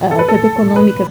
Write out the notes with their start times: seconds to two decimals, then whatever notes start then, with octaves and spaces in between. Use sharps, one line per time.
0.11 A4
0.19 B4
0.28 A4
0.76 B4